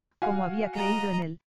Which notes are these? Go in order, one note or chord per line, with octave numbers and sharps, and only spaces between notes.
F#4 F5 G#5
D#5 A#5